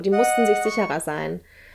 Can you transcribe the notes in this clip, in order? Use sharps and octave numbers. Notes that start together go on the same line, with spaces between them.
D#5 F#5
C#6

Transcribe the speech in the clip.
Die mussten sich sicherer sein.